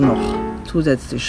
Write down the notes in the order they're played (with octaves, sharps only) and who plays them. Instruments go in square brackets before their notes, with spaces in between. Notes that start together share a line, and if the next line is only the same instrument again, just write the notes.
[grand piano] A2 F#3 A3 C#4 F#4 [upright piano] G#4
[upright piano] G#4
A4